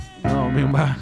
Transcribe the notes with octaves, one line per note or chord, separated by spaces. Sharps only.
C#2